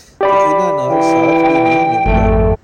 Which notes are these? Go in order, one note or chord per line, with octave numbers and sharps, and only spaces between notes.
G4 D5 B5
E3 G5
G#1 F2 A3